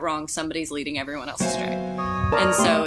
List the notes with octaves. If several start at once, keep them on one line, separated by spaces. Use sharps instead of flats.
F#3 B3 C5 E5 F5 G#5
C#5 D#5
A#4 D5 A5 A#5
A3 G4 C6 D#6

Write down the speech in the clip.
wrong, somebody's leading everyone else astray, and so